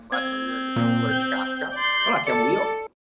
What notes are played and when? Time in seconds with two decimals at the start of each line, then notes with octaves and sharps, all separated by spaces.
0.12 C4 G#6
0.76 A#2
1.11 G6
1.74 D5 C6
2.27 A4 D5 C#7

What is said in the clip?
fare, tra virgolette, figura di cacca, allora chiamo io,